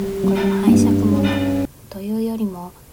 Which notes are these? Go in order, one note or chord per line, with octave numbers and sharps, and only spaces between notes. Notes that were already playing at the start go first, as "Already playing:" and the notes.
Already playing: G3
G3
G2
C#4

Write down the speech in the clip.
これも拝借物というよりも